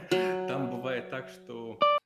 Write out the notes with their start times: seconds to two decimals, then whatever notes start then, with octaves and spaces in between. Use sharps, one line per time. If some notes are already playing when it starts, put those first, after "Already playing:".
0.11 F#3
1.82 D5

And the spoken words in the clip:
там бывает так, что